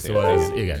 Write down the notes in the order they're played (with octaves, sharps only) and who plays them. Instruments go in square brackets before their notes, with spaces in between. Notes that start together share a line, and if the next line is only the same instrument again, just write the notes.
[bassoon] C5
A4
G4